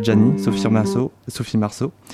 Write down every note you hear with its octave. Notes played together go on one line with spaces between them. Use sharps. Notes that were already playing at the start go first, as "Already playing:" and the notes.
Already playing: A#4
G2 G3
G2 G3
G3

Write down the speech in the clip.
Sophie Marceau, Sophie Marceau